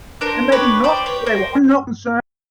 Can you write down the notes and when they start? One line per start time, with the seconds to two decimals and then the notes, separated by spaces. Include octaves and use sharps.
0.21 D4 A#4 C5
0.52 G4 B4 C#5
0.84 G4 C5 D5
1.06 B4 C#5
1.16 G4
1.26 A#4 C5